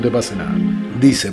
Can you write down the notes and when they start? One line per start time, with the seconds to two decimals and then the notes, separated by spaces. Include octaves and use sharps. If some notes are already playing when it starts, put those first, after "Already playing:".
Already playing: A3 C4 F4 G#4
0.36 F3 G#3 C4